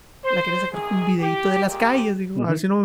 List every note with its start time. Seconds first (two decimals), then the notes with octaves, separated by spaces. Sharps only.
0.24 C5
0.71 C3 D#3 G#3 G#4
1.19 G4
1.66 A#2 G#3 G4